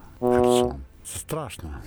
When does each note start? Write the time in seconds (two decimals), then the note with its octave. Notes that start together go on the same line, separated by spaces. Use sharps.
0.22 B2